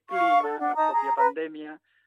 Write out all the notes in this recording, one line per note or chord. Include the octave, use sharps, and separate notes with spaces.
F5 C#6
A4
D4 F#5
D#4 A5 A#5 D#6
G#4 A#5
B4 A#5